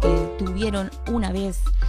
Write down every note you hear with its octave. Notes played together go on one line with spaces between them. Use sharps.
F4 A4 C#5